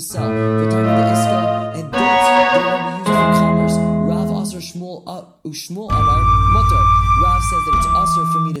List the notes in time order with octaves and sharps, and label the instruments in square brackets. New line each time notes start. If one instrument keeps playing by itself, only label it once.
[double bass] A2 A3
[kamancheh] F4 D#5
[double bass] B3 [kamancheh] C#5 A#5
[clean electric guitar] E2 E3 G#3 G#4 C5
[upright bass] A1 F#2 [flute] D6
[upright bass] E3